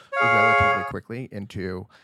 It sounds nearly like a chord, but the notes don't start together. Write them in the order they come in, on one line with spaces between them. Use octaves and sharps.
C#5 F5 G#4